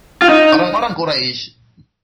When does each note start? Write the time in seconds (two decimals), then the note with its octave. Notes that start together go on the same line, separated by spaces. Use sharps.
0.22 F4
0.29 D#4